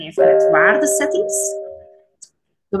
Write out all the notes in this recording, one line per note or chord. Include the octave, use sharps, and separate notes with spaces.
G4 C#5 D#5 F5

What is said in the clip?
heeft met waardesettings de